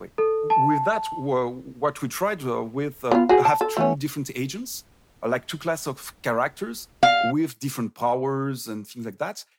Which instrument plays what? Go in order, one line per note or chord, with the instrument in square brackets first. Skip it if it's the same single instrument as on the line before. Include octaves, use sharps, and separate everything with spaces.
[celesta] A4
A5
[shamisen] B3 F4
F#4 G#4
A5
A4
A3 B3 C#4
[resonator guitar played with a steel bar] F5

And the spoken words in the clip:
way. With that, what we tried uh, with uh, have two different agents, uh, like two classes of characters with different powers and things like that.